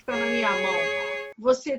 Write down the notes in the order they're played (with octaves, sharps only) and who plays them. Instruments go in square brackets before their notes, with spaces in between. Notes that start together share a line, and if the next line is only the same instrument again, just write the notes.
[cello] G#4 C#5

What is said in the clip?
está na minha mão você